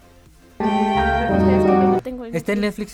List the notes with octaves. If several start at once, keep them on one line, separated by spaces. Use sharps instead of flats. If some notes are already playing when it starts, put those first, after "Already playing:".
G#3 A3 G4 G5 A5
C#2 F5 A#5 G6
F2 G3 D#4 F#4
G3 F#5 D6